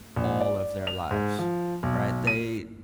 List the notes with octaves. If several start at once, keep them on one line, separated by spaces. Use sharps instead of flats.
A#1
D5
F7
G#2
F3
B1
D#7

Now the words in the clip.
all of their lives. Right, they,